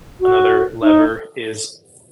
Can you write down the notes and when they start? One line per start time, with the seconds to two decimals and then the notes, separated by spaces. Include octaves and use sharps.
0.21 F#4
0.82 D#4